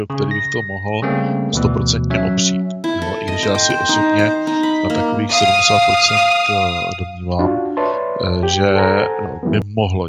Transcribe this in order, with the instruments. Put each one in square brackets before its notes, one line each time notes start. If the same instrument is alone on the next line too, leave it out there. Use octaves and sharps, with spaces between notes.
[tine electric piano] C#3
A#6
C#3 G3 A3 A#3 C4 C#4
D2 B2 E3
F#3 C#4 E5
[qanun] E4
A4
D#5
C5
G5
C5
D#4
C5
D#4
B5
A#3
[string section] F5 D#6
[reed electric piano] D4 F4 F#4
B4 C#5 D5 E5 A5 C6
G4
A4 C5 F#5 G#5 A#5
E3 F#3 G3 A#3 B3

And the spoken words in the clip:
o kterých bych to mohl stoprocentně opřít. Jo? I když já si osobně na takových 70% domnívám, že by mohlo